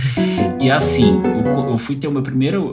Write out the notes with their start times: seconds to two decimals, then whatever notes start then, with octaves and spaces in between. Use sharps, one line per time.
0.17 F#3 E4
0.38 B3 F4
0.60 C#3
0.80 E2 G#4
1.02 F#3 G#4
1.24 B3 A4
1.45 C#3 B4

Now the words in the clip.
Sim. E assim, eu, eu fui ter o meu primeiro.